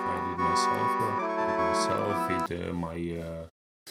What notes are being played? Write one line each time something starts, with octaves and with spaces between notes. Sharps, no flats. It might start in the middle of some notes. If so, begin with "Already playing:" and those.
Already playing: G3 B3 F#4
G3 B3 F#4 C#6
F#3 A3 E4 D6
C#6
A5
A5
C#6
E6
B3 E4 D6
D6
E6
E6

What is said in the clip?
I did myself. Wow. With myself, with uh, my uh,